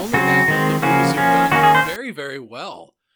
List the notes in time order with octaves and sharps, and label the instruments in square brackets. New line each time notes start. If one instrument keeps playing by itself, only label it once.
[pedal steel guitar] C#3 F#3 C4 F#4
D#3 G#3 C4
C#3 F3 A#3 C#4 F#4
F3 A#3 C#4
D#3 A#3 C#4 F#4
G#4
C5